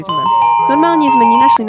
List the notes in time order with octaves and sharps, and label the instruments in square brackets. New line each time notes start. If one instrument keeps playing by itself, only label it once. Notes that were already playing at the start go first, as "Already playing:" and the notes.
[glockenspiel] C6
A#5
G#5
A#5
G#5
C6
A#5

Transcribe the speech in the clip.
sme. Normálne sme nenašli